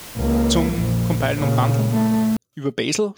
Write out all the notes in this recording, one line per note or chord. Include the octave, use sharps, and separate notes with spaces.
C#2 A#3
A#1 F2
A#2 C#3
A3